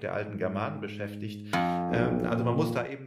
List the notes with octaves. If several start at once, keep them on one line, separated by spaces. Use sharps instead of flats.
G#2
F2
B1
A#2